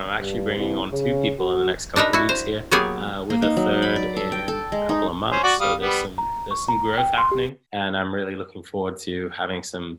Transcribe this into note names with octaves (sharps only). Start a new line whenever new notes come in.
G2
C2
C#3
F#4
D4 D#4 A#4 B4
E4 F#4
C5
F#3 A#3 B3 G4 G#4 G#5
A#3
D#4
F#3
B5
D5
A4
G5
A4
G#3
D#4
C#4 C5
F#4 D5 C#6
G3 F5 D#6
G3 B3
A#5
C#6
A#5
G5
C6
G4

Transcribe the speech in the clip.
I'm actually bringing on two people in the next couple weeks here, uh, with a third in a couple of months. So there's some there's some growth happening, and I'm really looking forward to having some